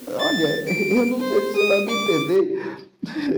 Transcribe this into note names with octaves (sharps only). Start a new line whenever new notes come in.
A6
D7
C5
D#6
D6